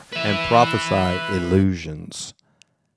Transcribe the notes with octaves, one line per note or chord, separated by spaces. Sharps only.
B4 E5